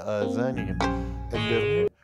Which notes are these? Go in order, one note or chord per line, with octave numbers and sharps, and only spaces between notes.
A#3 C4
A#1 F#2 G#5
C#4 G4 C5
G#1 G#3 C#6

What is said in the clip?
azanihim ellerini